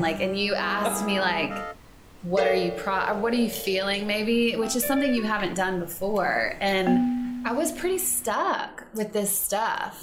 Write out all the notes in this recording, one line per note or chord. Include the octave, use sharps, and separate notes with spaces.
G3
B3 E4 G#4
A4 D#5 F5
A4 A#4 C#5 D5 F5 G5
C4
D5
D5
F#4
B3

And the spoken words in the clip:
Like and you asked me like what are you pro what are you feeling maybe, which is something you haven't done before. And I was pretty stuck with this stuff.